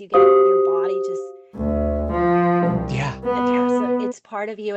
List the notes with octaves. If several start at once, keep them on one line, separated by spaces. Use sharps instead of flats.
F#4 G4 C5 F5 D#6
D2
F3
C2
B3